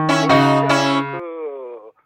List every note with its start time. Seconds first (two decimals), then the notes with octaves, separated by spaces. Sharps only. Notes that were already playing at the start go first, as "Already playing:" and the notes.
Already playing: D#3
0.09 C#4 E4
0.29 C#3 D#4 F#4
0.69 C#4 E4